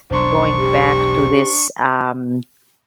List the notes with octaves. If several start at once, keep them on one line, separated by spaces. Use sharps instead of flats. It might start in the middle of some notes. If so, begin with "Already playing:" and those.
E1 B1 D4 C5 A#5 C6 C#6
G4